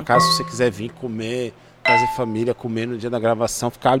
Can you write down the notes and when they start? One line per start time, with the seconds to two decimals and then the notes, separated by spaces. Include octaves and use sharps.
0.15 E3
1.85 E5 A5